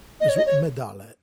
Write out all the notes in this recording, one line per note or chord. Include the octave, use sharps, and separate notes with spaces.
D#5
C#5
D#5
C#5